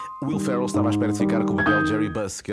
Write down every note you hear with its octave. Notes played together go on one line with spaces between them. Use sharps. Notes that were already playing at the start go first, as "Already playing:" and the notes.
Already playing: C6 D#6
D#3
G3
G#2
D#3 G3
G#6
D#3 D#6 G6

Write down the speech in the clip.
O Will Ferrell estava à espera de ficar com o papel de Jerry Buss, que